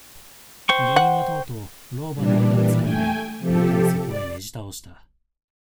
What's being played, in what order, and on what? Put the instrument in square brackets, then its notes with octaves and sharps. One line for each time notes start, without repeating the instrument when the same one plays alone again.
[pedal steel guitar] C5 G5 C#6
[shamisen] F#5
[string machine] A#2 E3 G3 D4
A3 G5 G#5
C3 F3 G4 A4
D5